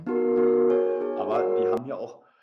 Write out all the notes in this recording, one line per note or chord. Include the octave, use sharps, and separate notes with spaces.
B3 D#4 F#4 A#4
B3 D#4 F#4 A#4
D#4 G#4 C#5 G#5
D#4 G#4 C#5 G#5
F#4 A#4 C#5 F#5
F#4